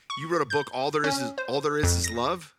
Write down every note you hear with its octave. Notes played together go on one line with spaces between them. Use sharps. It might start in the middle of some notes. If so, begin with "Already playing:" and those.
C#6
G6
C#4
C5
F2
A#6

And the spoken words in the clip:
You wrote a book. All there is is all there is is love.